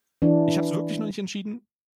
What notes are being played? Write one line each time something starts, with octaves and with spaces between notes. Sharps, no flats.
E3 D4